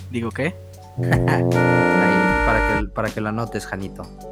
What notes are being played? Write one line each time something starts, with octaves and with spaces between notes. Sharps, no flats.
F2 B2
D4 A#4
F#3
G#1